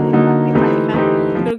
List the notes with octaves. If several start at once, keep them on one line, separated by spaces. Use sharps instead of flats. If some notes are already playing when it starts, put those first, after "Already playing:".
Already playing: D3 F#3 A#3 D#4
D3 F#3 A#3 D#4
E3 A3 C4 D#4 G4
E3 A3 C4 D#4 G4
C3 F3